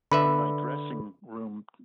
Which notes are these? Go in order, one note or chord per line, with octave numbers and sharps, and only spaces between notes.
D3 B4 E5 B5